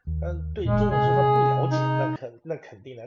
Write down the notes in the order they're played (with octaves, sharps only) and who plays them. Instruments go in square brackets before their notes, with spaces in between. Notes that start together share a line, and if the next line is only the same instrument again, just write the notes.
[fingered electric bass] D#2
[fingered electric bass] F#1 A#2 [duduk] G#3
[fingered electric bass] C3 [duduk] G#4
[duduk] D#4